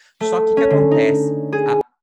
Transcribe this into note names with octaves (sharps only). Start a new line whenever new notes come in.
A3
C#4
D3
D#4
G#4